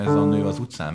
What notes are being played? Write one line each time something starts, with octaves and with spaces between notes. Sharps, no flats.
D3